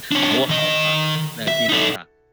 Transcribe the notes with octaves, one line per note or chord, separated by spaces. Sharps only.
D4 C#5
D#3 D#5
E5
D#4 A4